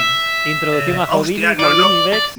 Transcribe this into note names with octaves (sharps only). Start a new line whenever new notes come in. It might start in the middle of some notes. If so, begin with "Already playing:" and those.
Already playing: E5
D5
D5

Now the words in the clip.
Introducción Eh, a Houdini, hostia, no, no. Vex.